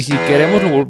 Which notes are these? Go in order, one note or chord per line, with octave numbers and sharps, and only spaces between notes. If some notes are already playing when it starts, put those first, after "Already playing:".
E2